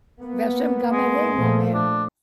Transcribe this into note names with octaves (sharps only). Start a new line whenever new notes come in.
A#3 B3
G#3
A#2 F3 A3
D4